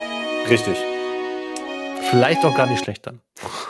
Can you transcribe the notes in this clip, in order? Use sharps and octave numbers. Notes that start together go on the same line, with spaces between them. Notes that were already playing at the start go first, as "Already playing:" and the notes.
Already playing: A#3 E4 G#4 D#5
B3 D#4 F#4
C#4 F#4 D#5
F#5
G#5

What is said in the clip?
Richtig. Vielleicht auch gar nicht schlecht dann.